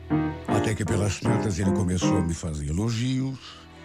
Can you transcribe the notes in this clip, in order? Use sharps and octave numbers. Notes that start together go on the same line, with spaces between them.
D#3 A#3 D#4
C3 F3 A#3 D4 G#4
D3 F3 A#3
F2 C3 G3 D4 G#4
G2 F3 C4
D#3 G3 C4 D#4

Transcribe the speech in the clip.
Até que pelas tantas ele começou a me fazer elogios,